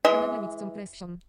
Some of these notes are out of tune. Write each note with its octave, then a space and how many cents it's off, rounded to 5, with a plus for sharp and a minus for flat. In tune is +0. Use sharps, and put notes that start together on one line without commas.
E3 +0 G#3 +0 D#5 +45